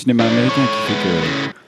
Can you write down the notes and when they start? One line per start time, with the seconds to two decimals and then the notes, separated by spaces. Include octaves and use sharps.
0.20 F3 D4
0.49 A4 C#5
0.86 G#3 B3
1.22 A2 C#3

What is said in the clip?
cinéma américain qui fait que